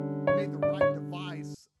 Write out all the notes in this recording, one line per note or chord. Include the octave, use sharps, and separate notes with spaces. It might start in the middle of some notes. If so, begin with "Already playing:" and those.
Already playing: D3 G3 C#4
C#5
D5
C#5